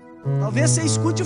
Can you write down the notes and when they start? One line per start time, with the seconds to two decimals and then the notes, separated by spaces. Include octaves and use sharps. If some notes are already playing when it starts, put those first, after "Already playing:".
0.25 C#3
0.53 B2
0.82 A2